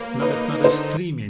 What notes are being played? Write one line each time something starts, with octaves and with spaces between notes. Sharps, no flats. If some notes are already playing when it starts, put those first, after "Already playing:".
Already playing: A#3 B4 C#5
D#4 B4 C#5
D3 A#4 C5